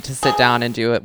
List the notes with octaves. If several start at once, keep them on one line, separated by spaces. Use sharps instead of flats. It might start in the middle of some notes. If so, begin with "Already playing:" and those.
G#4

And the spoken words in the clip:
to sit down and do it.